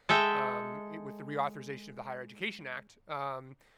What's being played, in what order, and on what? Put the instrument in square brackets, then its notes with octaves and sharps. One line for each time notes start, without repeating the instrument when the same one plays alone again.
[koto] G#3 A4 E5 G5